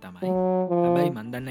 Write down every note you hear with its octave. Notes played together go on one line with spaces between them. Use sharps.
F#3
F3